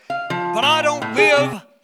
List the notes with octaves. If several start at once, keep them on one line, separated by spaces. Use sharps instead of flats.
F5
F3
A#2
A2
G#4
C3